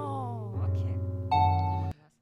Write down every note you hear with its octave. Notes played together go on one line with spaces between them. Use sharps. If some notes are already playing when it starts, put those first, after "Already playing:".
Already playing: A2 G3 A#3
F#2 F#3 C4 D#4
F#2 D#3 A3 D#4 F#5 A5